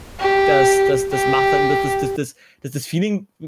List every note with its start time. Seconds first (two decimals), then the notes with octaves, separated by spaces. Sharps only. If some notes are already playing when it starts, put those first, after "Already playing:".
0.20 G4
1.12 G4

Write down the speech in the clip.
das, das, das macht halt, und das, das, das, das, das, das Feeling